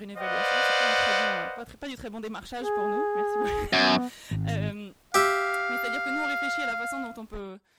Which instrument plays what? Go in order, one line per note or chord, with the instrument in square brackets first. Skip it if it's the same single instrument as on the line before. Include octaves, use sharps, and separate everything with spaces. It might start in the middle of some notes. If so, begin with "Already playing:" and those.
[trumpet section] B4 C5 D5 D#5 F5 F#5
[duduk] G#4
[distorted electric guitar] F#2 [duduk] B3
[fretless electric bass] G#1
[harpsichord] G4 E5 [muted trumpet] F5